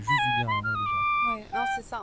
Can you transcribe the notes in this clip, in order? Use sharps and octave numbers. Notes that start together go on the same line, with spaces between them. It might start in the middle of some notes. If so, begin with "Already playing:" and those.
B5
G#5
B5
C6
F6
D#6
D6
G5